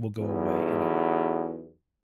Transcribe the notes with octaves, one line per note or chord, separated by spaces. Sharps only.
B1 E2